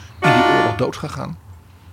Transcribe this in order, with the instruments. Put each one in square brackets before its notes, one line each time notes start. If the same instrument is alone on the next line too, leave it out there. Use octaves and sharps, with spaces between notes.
[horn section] D4 D#4 F4 F#4 D5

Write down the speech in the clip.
in die oorlog doodgegaan.